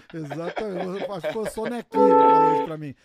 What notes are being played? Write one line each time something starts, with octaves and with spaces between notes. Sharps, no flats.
C#4 G#4 A4 B4